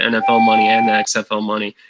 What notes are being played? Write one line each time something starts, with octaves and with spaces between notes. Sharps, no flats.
G5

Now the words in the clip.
NFL money and the XFL money.